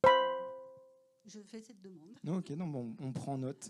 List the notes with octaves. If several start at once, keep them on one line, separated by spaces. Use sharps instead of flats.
C5 B5